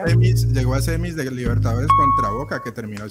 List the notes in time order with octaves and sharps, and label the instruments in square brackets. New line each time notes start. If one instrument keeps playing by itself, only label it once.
[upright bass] A#1
G#1
[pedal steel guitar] C#6